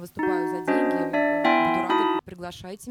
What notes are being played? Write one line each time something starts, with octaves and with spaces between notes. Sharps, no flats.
D#4 F#4
C#4 D4 F#4 C5 D#5
D4 D5 E5
B3 E4 E5 G5 G#5 C6
D#4 E4 F#4 A5 B5 D#6